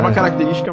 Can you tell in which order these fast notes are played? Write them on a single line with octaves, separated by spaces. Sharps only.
F3 D#3 C3